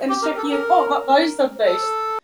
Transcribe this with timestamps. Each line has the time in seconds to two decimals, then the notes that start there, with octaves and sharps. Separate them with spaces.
0.09 G4
0.22 A#4
0.37 A4
0.52 A#4
1.66 A4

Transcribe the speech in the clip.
En dan zeg je, oh, waar, waar, is dat beest?